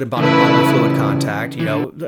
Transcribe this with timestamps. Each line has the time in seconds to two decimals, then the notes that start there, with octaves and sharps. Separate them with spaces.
0.17 C#3 E3 A3 E4 B4
1.60 E3
1.68 D3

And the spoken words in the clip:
and bodily fluid contact. You know,